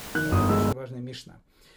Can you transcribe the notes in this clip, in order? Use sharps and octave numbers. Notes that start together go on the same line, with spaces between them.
D#3 F#6
G1 D#6
G#3 E6